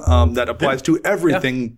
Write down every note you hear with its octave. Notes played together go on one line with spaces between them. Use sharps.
E2